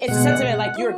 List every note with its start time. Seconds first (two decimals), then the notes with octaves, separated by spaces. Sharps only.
0.08 B2 G#3 F#5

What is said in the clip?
It's the sentiment. Like you're Ooh.